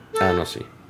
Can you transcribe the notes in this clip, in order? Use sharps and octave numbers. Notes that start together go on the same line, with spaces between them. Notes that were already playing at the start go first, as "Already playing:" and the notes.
A4